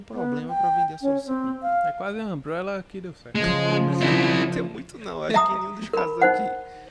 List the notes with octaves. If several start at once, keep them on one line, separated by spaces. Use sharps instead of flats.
B3
G5
C#4
C4
F5
C#3 F3 G#3
C4 E4
E5 A#5 D#6
A#4 B5
D#4 C5 F#5